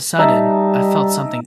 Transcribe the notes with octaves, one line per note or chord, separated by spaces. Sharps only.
G3 D#4 E5 A5